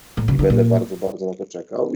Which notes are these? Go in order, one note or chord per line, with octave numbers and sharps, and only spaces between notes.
A2
C#3
D3
A#2